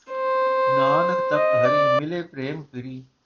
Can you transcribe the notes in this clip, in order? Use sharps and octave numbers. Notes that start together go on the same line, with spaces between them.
C5
D#5
D5